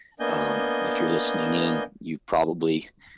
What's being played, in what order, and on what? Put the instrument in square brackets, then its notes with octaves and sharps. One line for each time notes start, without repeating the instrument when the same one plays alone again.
[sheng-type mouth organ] A#3 B3 D4 D#5 G#5 G6